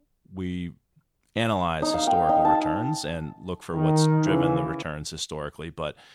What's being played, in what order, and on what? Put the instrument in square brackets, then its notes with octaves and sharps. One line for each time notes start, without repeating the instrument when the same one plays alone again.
[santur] D#4
F5
G5
D#4
A5
[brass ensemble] D#3
C#3 E3